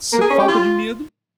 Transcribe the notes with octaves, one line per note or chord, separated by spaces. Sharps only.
A#3
G#4
C#4
G4
F4